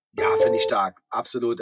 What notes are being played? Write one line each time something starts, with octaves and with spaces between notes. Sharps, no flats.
A4
C5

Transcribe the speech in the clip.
Ja, finde ich stark, absolut.